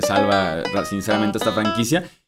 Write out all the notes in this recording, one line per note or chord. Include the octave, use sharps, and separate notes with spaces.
D5
C#4
G4
B4
D#5
G3
B3
E4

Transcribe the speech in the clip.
salva sinceramente esta franquicia.